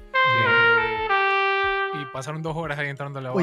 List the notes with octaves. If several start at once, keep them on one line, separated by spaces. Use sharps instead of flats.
C5
A#4
A4
G4